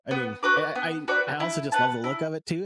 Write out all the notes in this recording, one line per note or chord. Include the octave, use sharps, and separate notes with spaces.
B3
F#4 B4 D5
B3
F#4 B4 D5
E4
B4 F#5 A5
E4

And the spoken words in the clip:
I mean, I, I, I also just love the look of it too.